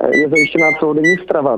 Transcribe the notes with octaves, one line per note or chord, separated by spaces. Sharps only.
B6
C#7
C7
B6